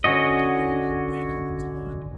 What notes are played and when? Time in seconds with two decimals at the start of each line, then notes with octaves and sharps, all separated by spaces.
0.04 D3 C#4 F#4 D#5